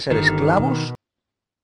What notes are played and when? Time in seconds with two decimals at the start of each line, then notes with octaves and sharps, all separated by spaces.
0.11 G1 D#3
0.61 B2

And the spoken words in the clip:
ser esclavos,